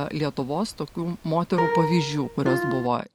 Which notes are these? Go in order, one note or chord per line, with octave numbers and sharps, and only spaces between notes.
A#4
F4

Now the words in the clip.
Lietuvos tokių moterų pavyzdžių, kurios buvo